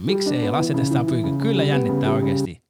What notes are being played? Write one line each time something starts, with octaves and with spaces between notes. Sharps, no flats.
G3
D4
B3
E3
C#3
E3
E3
C#3
C#3
G3
B3
C#3
G3
C#3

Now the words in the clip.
Miksei ja Lasse testaa pyykön. Kyllä jännittää oikeasti.